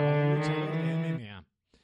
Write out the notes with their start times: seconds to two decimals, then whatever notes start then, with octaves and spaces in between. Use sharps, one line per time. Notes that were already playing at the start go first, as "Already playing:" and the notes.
Already playing: D3
0.38 D#3
0.70 E3